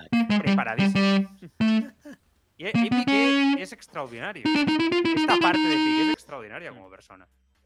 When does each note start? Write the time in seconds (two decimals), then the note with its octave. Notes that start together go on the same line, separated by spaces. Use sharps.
0.13 A#3
0.30 G#3
0.47 G3
0.79 G3
0.95 G3
1.61 A3
2.75 A#3
2.92 B3
3.08 C#4
4.46 D#4
4.56 D4
4.68 D#4
4.80 E4
4.92 F4
5.05 E4
5.17 D#4
5.30 F4
5.41 E4
5.54 D#4